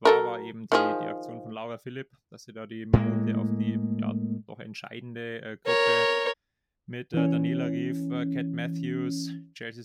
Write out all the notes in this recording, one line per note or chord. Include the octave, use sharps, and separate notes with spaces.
F#3 A4 A#4
D#3 F3 G#4
A2 G#3 A#3
A#4 C#5
E3 C#4